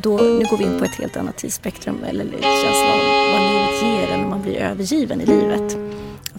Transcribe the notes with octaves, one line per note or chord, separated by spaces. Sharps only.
A#3
G#5
F2
A#5
C#4 G#4
G#3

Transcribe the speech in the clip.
då, nu går vi in på ett helt annat tidsspektrum eller känsla av vad livet ger en när man blir övergiven i livet. Av